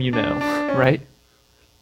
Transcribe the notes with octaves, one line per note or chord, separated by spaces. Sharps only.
D4
D4
C#4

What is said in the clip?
you know, right?